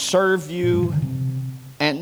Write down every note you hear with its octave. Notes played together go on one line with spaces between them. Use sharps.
A#2
G2
E3
D3
C3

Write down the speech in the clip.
serve you and